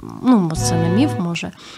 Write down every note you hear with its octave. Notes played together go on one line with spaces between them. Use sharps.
A2 D3 B3 F#4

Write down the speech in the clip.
ну це не міф, може,